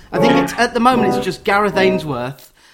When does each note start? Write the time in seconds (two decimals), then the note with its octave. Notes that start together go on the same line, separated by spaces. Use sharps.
0.13 D2 C#3 F3 A3 C#4
0.91 C#2 B2 G3 B3
1.69 B2 G#3 C4 D#4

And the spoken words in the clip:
I think it's at the moment it's just Gareth Ainsworth